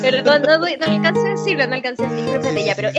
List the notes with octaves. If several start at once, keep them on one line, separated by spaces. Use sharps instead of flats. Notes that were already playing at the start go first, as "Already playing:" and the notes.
Already playing: D#3 G#3
D#3 G#3 D#5
A#4
D#3 A#3 A#4
C5
D#5
C5
D#5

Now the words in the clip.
Perdón, no, no alcancé a decirlo, no alcancé a decirlo. Pero espérate, Sí, sí, ya, sí, pero sí.